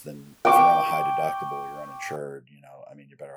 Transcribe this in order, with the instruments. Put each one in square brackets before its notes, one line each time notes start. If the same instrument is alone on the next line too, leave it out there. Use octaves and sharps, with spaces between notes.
[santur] G5 C#6 D6